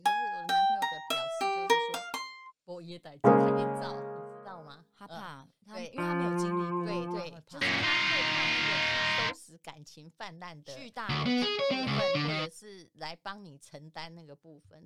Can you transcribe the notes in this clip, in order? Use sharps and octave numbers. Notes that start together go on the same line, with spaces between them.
G#5
G5
A#5
E5
G4
A#4
F5
C6
C#3 G#3 A#3 C#4 G#4 C5
F3
F#2 A#2
D#4 F4
D2
B3
G#4
C#5
C4
C#2
C#5
D3
D#3